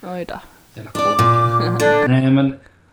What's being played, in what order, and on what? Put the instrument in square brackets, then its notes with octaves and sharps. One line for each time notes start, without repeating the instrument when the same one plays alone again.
[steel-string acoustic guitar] D4 D5 [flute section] D6
[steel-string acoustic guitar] A#2
[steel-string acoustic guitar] D3 [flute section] D4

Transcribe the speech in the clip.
Oj då. Jävla korken. Nej men,